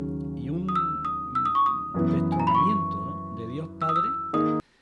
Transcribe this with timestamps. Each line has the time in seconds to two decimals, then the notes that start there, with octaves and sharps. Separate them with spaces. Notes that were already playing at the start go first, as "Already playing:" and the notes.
Already playing: D#2 C#3 F#3 C#4 G#4
0.69 D#6
0.76 E6
1.05 D#6
1.35 E6
1.45 D#6
1.55 C#6
1.66 D#6
1.94 F#2 E3 B3
2.32 G#5
2.40 A#5
2.47 B5
2.55 C#6
3.82 E6
3.89 D#6
3.96 E6
4.33 D#3 A#3 D#4 G#4 D#6